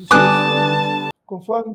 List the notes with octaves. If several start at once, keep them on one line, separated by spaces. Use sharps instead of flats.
D3 G3 B3 G#5 A5 D6 D#6 F#6